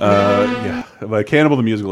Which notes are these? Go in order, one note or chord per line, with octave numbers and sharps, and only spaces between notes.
F#3
A4
B3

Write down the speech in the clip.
Uh, yeah, but Cannibal the musical.